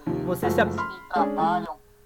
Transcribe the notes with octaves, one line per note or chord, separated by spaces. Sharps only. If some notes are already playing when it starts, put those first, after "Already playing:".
D#2 C3 D#3 F3
F#1 F3 G#3 A3 F#4
B5 C6 F6
G#3 C#4 D4 G#4
E3 G#3